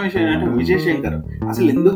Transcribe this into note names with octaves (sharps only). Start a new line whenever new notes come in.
A2
E2
A#2
E2
D#3
C#3
D#2
D1
A2
A#2
F3